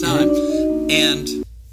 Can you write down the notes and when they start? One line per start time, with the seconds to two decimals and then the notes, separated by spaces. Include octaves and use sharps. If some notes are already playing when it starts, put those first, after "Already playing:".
Already playing: D#4 F#4
0.10 D4 D5
0.29 D4 D5
0.49 D#4 D#5
0.70 A#3 D4 F#4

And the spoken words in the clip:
time, and